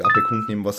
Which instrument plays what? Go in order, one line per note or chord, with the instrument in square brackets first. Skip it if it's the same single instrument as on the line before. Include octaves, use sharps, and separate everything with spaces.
[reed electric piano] D#6
A6
E6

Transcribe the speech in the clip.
auch bei Kunden, eben was